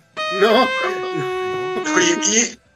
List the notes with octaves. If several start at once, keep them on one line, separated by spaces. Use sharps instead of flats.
D#5
C5
F#4
D#4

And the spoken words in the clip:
No. Y,